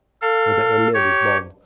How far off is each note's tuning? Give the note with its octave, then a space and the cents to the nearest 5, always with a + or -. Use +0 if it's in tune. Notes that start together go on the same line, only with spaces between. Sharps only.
A4 +30 F5 +0
G4 -20 C#5 +0